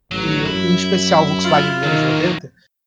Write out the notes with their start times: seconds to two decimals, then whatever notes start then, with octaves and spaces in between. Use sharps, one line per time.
0.12 A1 F#3
0.46 F#2 E4
1.44 F4
1.84 D#3 F#3 A#3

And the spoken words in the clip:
e em especial o Volkswagen dos anos 90,